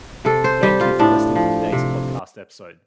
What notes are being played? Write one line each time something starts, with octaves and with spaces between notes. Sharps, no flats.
C3 A4
C5
G3 G4
F4
A2 D4
F3
C3